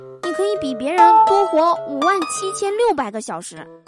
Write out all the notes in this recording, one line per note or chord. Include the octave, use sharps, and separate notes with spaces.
D#5
A4
E5
D6
D#6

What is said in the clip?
你可以比别人多活五万七千六百个小时，